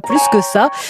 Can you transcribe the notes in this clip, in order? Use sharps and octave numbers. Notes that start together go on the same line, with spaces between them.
A#5
C#5
G#5
G5